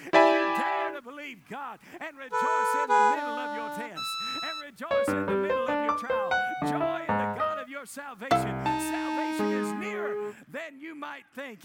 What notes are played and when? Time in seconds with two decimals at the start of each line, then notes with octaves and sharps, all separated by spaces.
0.13 E4 G4 D5 E5 G#5 B5
2.32 A4 B4
2.89 G#4 B4
3.15 D4
3.97 E6
4.91 C#5
5.07 G2
5.28 G3
5.50 C5
5.68 D4
5.89 D6
6.10 C5
6.31 F#5
6.62 D3
6.80 E4
7.09 G#2
7.40 D#5
8.31 C2 E4 A4 F5
8.66 D#4 A5
9.39 G#3 G#4